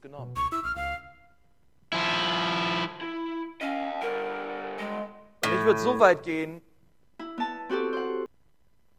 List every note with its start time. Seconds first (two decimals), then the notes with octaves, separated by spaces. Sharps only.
0.19 B2
0.36 C#2 C#6
0.52 E4 E6
0.64 A#1 F6
0.76 C#2 F5
1.93 F3 E4
3.01 E4
3.61 C#4 D#5 F5
4.01 G2 D3 A#4
4.78 G#3
5.43 A2
7.19 E4
7.38 B3 A5
7.69 C4 F#4 G4 A4
7.93 C5 F#5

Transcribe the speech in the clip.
genommen. Und ich würde so weit gehen,